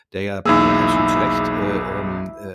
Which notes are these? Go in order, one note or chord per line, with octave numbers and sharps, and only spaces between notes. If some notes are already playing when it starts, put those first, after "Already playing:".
B1 E2 A#3 D#4 E4 G#4 E6